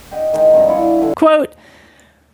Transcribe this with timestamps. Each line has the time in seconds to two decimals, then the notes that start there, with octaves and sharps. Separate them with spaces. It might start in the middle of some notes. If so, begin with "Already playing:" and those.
0.11 G4 D#5 F#5 G5
0.33 D#3 G#3 D#4
0.54 G2 C3 F3 G3
0.68 E4 F4 D5 C#6
0.99 D3 E3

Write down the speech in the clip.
Quote,